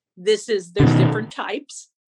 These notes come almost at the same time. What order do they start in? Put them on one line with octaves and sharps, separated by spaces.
D3 B2 D#3